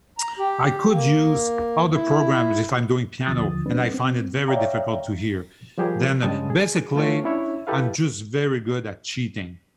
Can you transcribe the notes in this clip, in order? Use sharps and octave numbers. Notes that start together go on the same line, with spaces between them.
A#5
G4
A#3
E4
D#2 D3 F3 D#6 A6
G3 C4 D4 B4
C4
C#5 D5 E5 F5 G5 A#5
F3 G3 G4 G#4 A#4
G2 C#3 G3 G#3 A5 D#6
G#4
E3 A3 F4 A4 C#5
C#4 D4 E4 C#5 E5
E4 G4 A4 B4 F5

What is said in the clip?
I could use other programs if I'm doing piano and I find it very difficult to hear then basically I'm just very good at cheating.